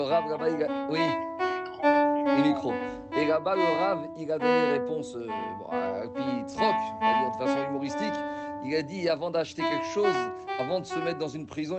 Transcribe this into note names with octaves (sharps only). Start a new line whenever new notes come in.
A3
B3
C#4
E4
F#4
D4
C#4
B3
E4
E4
B3
A3
B3
C#4
A3
A3
C#4
D4
E4
F#4
G4
F#4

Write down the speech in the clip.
Rav là-bas, il a... Oui, Les micros. Et là-bas, le Rav, il a donné une réponse, euh, à puis troc, on va dire de façon humoristique. Il a dit avant d'acheter quelque chose, avant de se mettre dans une prison,